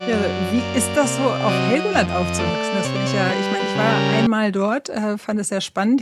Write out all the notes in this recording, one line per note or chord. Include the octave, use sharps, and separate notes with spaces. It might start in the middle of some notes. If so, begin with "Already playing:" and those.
Already playing: F#3 D5
F#2
A#3
C3
F#3 D#5
D#5
F2
D#5
A3 D5
C3 C#5
D5
C#5
G3 B4
B4
C#3
A#4